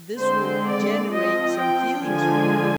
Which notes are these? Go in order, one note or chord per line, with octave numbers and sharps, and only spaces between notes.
D3 G#3 C4 C5
D5
F3 C4 D#5
G5
D3 F3 G#3 D4 G#5